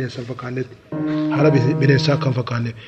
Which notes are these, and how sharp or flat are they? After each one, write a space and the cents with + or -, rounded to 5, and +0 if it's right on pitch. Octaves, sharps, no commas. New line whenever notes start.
D#3 -30
D#3 +20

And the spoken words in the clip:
ينسل فكانت على بنساء كم فكان